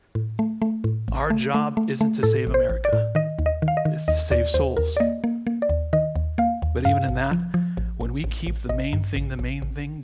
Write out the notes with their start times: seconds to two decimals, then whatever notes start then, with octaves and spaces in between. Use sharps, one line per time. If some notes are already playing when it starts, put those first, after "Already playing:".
0.15 A2
0.39 A3
0.62 A3
0.84 A2
1.08 A1
1.30 A3
1.54 A3
1.77 A3
2.01 A3
2.23 A2 A4
2.47 A1
2.54 C5
2.69 A1
2.85 D5
2.93 A2
3.15 D#3 D#5
3.39 D#2
3.46 D#5
3.62 D#3
3.68 F5
3.77 D#5
3.85 D#3
4.08 D#2 D#5
4.31 D#2 D5
4.54 D#2 C5
4.77 D#2 A#4
4.97 D5
5.00 A#3 D#5
5.24 A#3
5.47 A#3
5.62 D5
5.69 D#2
5.93 D#3 D#5
6.16 D#2
6.38 A#3 F5
6.62 D#2
6.85 G2 F5
7.09 A1
7.31 F3
7.54 F3
7.77 A1
8.01 A1
8.24 A1
8.47 A1
8.69 A1 D#5
8.93 G2
9.16 A1
9.39 A1
9.62 A1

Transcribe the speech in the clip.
Our job isn't to save America, it's to save souls. But even in that, when we keep the main thing the main thing,